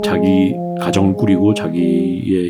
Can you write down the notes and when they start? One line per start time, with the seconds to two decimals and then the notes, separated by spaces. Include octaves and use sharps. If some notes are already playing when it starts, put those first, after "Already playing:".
Already playing: G#3
0.50 F3
1.13 G#3
1.77 G3